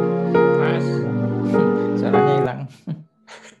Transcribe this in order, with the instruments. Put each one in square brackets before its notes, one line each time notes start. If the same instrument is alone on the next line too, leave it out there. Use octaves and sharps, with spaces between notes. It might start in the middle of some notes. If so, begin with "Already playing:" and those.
Already playing: [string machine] C#3 F3 A#3 C#4 F4 [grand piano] G#4 A#4
[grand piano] G#4 A#4
[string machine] A#2 G3 B3 D4
[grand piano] G#4 A#4
[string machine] C#3 E3 [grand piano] F#4 G#4